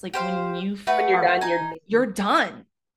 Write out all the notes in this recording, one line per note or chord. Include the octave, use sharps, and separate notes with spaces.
G4 C5 F5
A3 F#4 B4 B5
D#4 G#5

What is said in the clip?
Like when you when you're are, done, you're you're done.